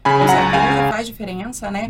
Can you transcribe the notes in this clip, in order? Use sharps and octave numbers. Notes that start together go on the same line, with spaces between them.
C#3 G#5 B5
F#3
F#5 A#5
C#2
C#2 F5 G#5
C#3